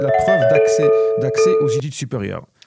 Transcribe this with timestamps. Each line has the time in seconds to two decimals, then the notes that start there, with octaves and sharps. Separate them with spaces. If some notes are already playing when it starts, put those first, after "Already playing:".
Already playing: A4 C#5
0.08 E5
0.14 F#5
0.28 E5
0.42 C#5
0.55 A4
0.83 A4
1.38 A4